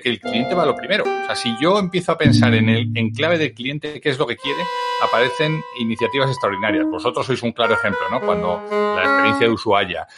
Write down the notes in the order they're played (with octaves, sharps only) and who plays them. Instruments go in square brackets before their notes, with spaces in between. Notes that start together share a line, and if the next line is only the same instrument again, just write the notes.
[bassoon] C2 [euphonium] B3 [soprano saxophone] F5
[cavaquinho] G4
[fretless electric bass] A2 C#3 A#3 D4
[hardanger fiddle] B4 C5
[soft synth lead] B5
B5
D#4
[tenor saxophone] A#4
B4
G#3
G#3
C#4